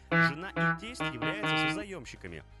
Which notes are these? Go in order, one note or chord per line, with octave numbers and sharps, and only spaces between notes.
E3
E3
D#3
D#3
D#3